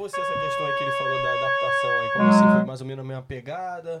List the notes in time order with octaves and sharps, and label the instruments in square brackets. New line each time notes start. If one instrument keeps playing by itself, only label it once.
[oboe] C#5
[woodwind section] F#3 G#3